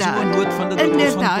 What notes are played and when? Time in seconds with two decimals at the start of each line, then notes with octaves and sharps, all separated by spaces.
0.16 B3 G4
0.30 D4
0.45 F3
0.61 D4
0.75 D4 A4
0.91 E3
1.06 D4